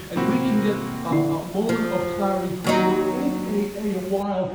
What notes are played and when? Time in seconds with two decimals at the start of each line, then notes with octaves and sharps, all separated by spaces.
0.16 A1 C3 A#3 C4 F#4 B5
1.11 A#1 D3 E3 C7
1.69 F3
2.64 D#2 F#3 D#4